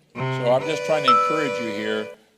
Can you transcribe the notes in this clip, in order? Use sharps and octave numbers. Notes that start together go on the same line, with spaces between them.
C3
B4 D5
E6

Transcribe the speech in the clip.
So I'm just trying to encourage you here